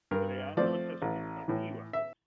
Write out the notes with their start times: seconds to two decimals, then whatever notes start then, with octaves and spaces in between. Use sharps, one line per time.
0.11 G2 A#4
0.57 F3 A3 C4 D5
1.02 A1
1.48 A2 E3
1.93 E5